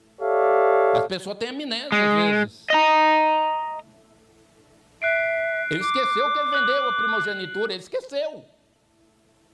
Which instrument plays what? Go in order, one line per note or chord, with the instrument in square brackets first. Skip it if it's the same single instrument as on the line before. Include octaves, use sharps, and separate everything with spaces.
[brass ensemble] G4 A4 C#5 D5 E5 F5
[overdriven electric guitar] G#3
D#5 A#5
[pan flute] E5 [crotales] F#6 C7 D7
[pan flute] D6
[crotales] F#6 F#7